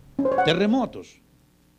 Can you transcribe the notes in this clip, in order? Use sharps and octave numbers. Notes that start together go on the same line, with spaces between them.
C#4
C5
C#5
F#5